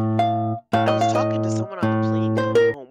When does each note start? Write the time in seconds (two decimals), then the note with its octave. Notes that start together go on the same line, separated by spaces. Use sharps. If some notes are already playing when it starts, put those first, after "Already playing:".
Already playing: A2
0.19 F5
0.73 A2 F5
0.88 D#5
1.01 F5
1.15 D#5
1.83 A2
2.38 C5
2.55 A#4